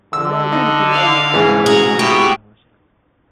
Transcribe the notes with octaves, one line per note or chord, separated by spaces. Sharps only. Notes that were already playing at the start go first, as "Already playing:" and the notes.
D3 E6
D#4
F5
G#2 C#3 E3
F#4 G#4 A#5
B2 E4 G4